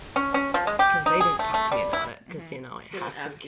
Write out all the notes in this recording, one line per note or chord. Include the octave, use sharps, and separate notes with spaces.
C#4
C#4
F3
G#3
G4
D#4
G#4
A3
A3
G3
E4